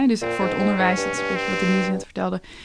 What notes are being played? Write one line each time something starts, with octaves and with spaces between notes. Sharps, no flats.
A#2 C4
G#2
G#2
G#2 C#4
G2
G2
C4